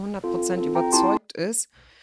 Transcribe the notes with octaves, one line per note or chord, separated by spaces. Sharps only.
C4 F4 A4
C4 F4 A4
G5 A#5
C4 E4 G4 A5 C6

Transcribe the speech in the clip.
100 Prozent überzeugt ist.